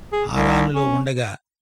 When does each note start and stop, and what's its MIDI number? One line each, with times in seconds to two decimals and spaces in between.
0.13 0.25 68
0.31 0.65 36
0.74 0.99 61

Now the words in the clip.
హారానులో ఉండగా